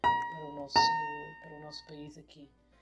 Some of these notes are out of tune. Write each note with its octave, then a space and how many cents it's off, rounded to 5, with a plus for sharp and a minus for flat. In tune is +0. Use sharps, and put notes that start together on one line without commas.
A#5 +35
A#5 -30